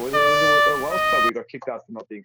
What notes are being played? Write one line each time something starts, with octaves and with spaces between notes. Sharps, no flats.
D5
D#5